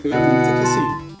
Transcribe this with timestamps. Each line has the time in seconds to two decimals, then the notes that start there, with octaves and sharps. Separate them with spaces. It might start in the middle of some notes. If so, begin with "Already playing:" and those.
0.12 B2 D3 E4 D#5 F#5
0.63 A5 C6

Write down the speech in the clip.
Eu acredito que assim,